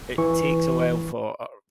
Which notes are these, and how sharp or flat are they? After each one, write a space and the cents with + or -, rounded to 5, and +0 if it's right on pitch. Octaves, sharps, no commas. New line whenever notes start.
E3 +0 C#6 +0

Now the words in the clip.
It takes a while for